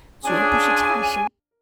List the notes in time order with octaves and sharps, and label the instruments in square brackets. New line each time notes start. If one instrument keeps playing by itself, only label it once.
[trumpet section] C#4 D4 F4 [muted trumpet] G#4 [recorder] G#5